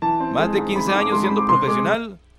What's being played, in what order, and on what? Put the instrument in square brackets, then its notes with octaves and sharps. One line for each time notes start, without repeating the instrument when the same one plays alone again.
[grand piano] E3 A5
C4
G#3
G#2
C4 B5
D6
G#2
D6
G#3 C6
B5
C4
D6
C3 C6
G#3 D6